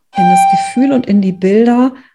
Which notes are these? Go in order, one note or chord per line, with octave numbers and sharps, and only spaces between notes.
G5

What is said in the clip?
in das Gefühl und in die Bilder,